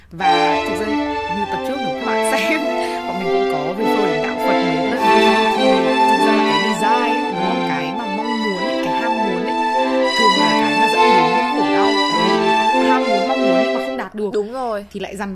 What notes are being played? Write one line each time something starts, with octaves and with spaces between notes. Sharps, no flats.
D4 F4 A4 G5
E5
D4 A4 E5
A5
C4 G4
G5
A3 E4 A4 E5
B3 F4 A4
F5
C4 G4
B3 D4 A4 E5
C4 E4 A4 F5
A3 E4 G4 A5
A3 C4 G4 G5
A5
A3 D4 G4
B5
B3 D4 A4 A5
C4 F4 A4 G5
D4 A4 A5
B5
C4 E4 G4
A5
B3 E4 A4
A5
C4 E4 G4
B5
A3 D4 A4
A5
B3 F4 A4
A5
D4 G4
B5
A3 E4 G4
A5
C4 F4 A4
F5
C4 G4 E5